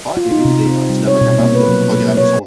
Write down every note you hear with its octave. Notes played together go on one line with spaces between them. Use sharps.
F4
D#4
C3
C4
G3
C#5
B2
A#3
B4
F#3
A#3
C#5